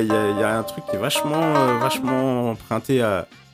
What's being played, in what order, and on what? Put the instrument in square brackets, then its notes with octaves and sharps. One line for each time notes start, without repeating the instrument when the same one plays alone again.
[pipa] C4 [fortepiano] D5
[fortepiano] D5
D5
D5
[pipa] D#4 [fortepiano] D5
[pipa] D#4
[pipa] D4 [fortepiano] F5
[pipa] D#4
[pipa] D4 [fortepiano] D5
[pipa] D#4
[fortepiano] C4
[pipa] D4